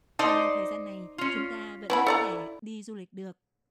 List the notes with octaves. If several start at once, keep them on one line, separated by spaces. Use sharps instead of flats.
D#4 A4 C5 D5
C#4 F4
B3 E4 C5 B5
A4 D5 A#5